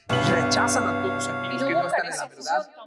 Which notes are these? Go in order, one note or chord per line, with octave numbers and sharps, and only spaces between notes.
C2 G2 B2 B3 C#5 F5 F#7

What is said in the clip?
y rechazan a todos aquellos no que no están en la verdad.